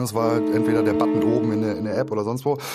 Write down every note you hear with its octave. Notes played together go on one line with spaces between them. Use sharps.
A3 D#4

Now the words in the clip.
Das war entweder der Button oben in der, in der App oder sonst wo.